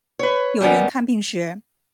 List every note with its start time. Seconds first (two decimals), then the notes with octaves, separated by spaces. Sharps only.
0.19 B4 C#5
0.61 D#2 G3 B3 C#4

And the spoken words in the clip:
有人看病时，